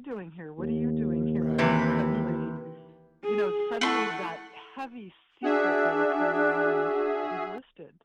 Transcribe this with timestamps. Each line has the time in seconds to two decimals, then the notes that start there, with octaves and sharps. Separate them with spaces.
0.59 D#2
1.58 C3 E3 B4
3.24 G#4
3.81 A3 E4 F#5 C6 C#6
5.42 D4 F#4 G#4 E5